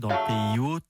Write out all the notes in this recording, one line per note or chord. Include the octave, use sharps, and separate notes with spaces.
C#3 F#3 A3 F5